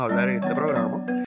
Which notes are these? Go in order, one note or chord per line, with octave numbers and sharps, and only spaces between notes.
G3 C#4 D5
E3 B3 D4 C#5
D5
C#5
F#3 B3 D4
B3 B4